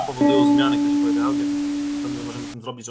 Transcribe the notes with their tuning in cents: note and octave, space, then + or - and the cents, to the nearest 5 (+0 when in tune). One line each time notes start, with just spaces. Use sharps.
D4 -25